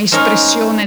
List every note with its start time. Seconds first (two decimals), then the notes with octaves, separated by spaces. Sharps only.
0.12 C#4 D#4 A#4 C5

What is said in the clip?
espressione